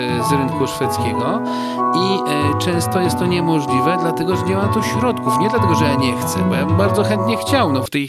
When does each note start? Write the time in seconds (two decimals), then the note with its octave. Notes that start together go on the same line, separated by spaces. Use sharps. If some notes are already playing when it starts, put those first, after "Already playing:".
Already playing: D4
0.09 E3
0.19 A3
0.29 E3
0.51 D3 B4
0.83 B2 G#4
0.98 B2
1.14 B4
1.46 E4
1.77 F#4
2.09 B3
2.41 G#2 B3
2.72 A2 B3
3.04 B2 D4
3.25 C#3
3.36 D4
3.68 B2 F#4
3.99 D4
4.30 A2 B4
4.46 A2
4.62 A2 A3
4.78 B2
4.94 B2 B4
5.26 A3
5.57 A2 B4
5.78 B2
5.89 B4
5.99 B2
6.21 E3 E4
6.36 F#3
6.52 E3 E4
6.69 G#2
6.84 A2 F#3
7.15 F#3
7.47 G#2 F#3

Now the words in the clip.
z rynku szwedzkiego i e, często jest to niemożliwe, dlatego że nie mam to środków. Nie dlatego, że ja nie chcę, bo ja bym bardzo chętnie chciał no, w tej